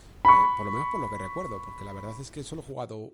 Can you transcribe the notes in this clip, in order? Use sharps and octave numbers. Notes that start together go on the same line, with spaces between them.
B5 C#6